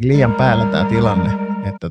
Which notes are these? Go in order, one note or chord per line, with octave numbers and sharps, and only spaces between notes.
G3 G#3 A#4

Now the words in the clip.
liian päällä tämä tilanne, että